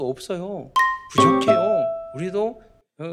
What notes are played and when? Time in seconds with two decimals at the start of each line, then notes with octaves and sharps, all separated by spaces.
0.76 C6 A#6
1.18 C4 G4 C#5 C#6
1.48 E5